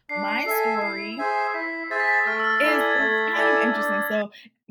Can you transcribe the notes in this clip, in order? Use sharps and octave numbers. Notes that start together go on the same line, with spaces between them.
D4 C7
C7
A4 E5 G#5 C7
C7
E4 C7
G#4 C5 E5 G#5
E4 B6
G#4 C5 E5 G#5 A6
B6
A6
A3 F6
E6
F6
E6
E4 A4 D5 G#5 F6
G#6
A6
A3 G#6
E4 A4 D5 G#5
D4